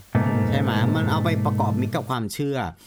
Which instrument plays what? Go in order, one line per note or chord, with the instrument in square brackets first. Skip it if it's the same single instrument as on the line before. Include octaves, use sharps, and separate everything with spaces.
[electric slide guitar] G#2 B2 A3 A#3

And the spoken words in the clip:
อืมใช่ไหมมันเอาไปประกอบมิตรกับความเชื่อ